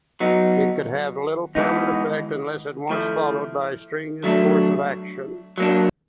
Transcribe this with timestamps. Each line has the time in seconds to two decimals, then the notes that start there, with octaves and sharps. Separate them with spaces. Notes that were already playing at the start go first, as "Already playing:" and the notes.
0.20 F#3 B3 D#4
1.55 E3 G#3 B3 D#4
2.89 A2 F3 A3
4.24 F#3 A3 D4
5.58 F#3 A#3 D4